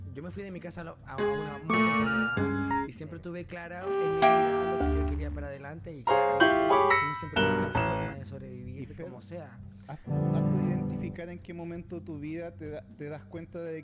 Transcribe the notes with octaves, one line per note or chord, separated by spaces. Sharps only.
G#3 G#4
A#2 A3 C#6 D6
F6
G2 G#3 C#4
A#5
G4
A#3 E5 G5
D2
G#4 C5 C#5 F5 A#5
E4 F4 G4 C#6 G6 F#7
G4 G#4 C#5 B5 C#6 D6
B5 E6 A#6 B6 C#7
B1 G2 A#4 F#6 E7 G7
A1 E7
F2 A#2 D3 F3 G3 B3